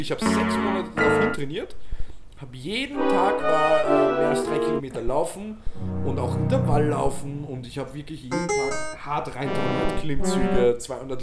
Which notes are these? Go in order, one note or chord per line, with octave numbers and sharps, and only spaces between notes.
F#2 A3
G#1 A#3 D#4 A4 F6 B6
C#4 D#4 G4 B4
A4 D#5 F#5
D4 F4 G4 A4 E5
B3 E4 G4 B4
A#3 E4 F4 G#4
F#2 B2 D#3
F3
G#4
D#4
G#2 B2 D#3 E3 F#3 G3
F#3 G3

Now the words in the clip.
Ich habe sechs Monate darauf hin trainiert, habe jeden Tag war äh, mehr als drei Kilometer laufen und auch Intervall laufen und ich habe wirklich jeden Tag hart rein trainiert, Klimmzüge, 200